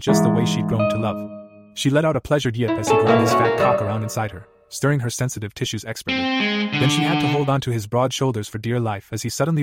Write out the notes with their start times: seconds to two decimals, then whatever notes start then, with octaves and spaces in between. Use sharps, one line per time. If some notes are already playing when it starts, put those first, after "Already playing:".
0.08 G#2 E3
0.79 D#5
2.68 E4
2.87 C#4 A4
3.07 B2 A#3 E4
3.26 C#4 E4 F#4
3.45 A#3
3.58 D#3 G3 E5
6.09 C4
6.40 G#3
6.73 D3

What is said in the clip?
just the way she'd grown to love. She let out a pleasured yip as he ground his fat cock around inside her, stirring her sensitive tissues expertly. Then she had to hold onto his broad shoulders for dear life as he suddenly